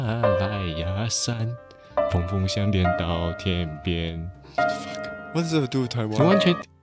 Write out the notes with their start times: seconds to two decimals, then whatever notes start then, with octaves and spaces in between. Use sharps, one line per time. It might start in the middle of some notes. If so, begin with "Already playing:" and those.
0.23 C5 D5
1.97 D5 E5
2.85 D#5 F5
4.58 D#5 F5
6.20 D5
6.31 C#5 D#5